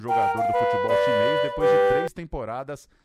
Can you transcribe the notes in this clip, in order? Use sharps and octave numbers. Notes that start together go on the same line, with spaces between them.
A#4 G5
F5
B4
B4 D5
G4 B4